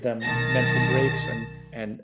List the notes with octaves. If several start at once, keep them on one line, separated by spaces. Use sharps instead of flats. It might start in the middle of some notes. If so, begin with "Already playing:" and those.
B1 D#3 A5 A#6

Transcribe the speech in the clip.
them mental breaks and, and,